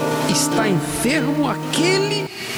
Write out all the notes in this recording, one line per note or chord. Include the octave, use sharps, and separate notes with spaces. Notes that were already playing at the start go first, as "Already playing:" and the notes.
Already playing: C3 D#3 A#3 D4
C4
C4
D4
D4
D3 F3 A#3 D#4
D#3 A#3
C4
C3 D#3 A#3 D4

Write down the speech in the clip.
está enfermo aquele